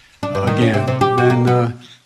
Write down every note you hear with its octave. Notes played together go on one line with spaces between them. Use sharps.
D4
G2
D#3
C#4
C3
C3
G4
F#4
A#3
B3